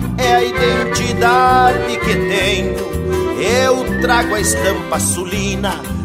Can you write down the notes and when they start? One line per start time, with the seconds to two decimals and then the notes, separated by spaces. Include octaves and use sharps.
0.23 F#4 B6
0.55 C7
0.70 A#4 D5
0.86 B6
1.17 F#4 B6
1.64 A#4 D5
1.94 C7
2.03 B6
2.11 F#4 A#6
2.58 A#4 D5
3.05 F#4
3.52 A#4 D5
3.92 A6
3.99 E4 A#6
4.30 A#6
4.46 A4 C#5
4.52 A#6
4.61 B6